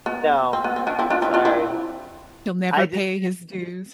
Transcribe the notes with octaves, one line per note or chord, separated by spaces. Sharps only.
B3
C4
B3
C4
B3 D4
C4 E4
D4 F4
C4 E4
D4 F4
C4 E4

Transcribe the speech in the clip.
no. Sorry. He'll never just- pay his dues.